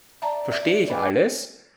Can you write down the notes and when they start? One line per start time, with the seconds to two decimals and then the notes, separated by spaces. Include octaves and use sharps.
0.22 D5 E5 A5 A#5
0.52 E5
0.88 G#4 B4 D5 D#5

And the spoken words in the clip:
Verstehe ich alles,